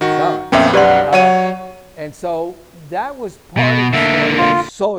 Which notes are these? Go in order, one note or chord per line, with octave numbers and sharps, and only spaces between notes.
D#3 F#4
F2 A#2 B3 C#4 E5 G5 G#5
B1 F#2 G4 B4 D5 F#5 C6
F#3 C#5 F#5 D#7
B2
D3 A#3 E5
F4